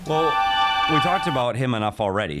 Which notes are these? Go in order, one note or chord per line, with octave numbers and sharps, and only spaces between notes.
G5 A5 D6 F#6